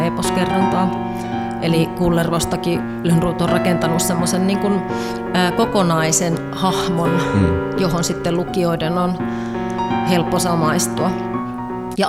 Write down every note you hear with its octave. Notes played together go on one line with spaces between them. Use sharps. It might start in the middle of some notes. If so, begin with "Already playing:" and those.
Already playing: A#2 B5
F#3
G5
A#2 A#5
F#3
F#5
A#2 G5
F#3
A#2
F#3
A#2
F#3
A#2 E5
F#3
A#2
F#3
A#2 A#4
F#3
A#4
C#3 B4
G3
C#3
G3
C#3 B4
A#4
B4
G3
C#3
G3
A#2 F#5
F#3
A#2
F#3
A#5
A#2 G5
F#3
A#2
F#3
B2 C#6
A#5
F#3